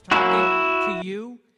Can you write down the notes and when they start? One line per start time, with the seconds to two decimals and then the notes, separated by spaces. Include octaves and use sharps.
0.11 F#3 A#3 C#4 E4 F#4